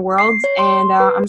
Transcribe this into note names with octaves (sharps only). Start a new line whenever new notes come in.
C7
C#5
C6
B4